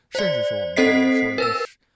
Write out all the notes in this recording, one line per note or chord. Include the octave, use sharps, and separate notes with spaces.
C5 D5
C4 A4 C5 D#5 B6 C7
A#4 B4 E6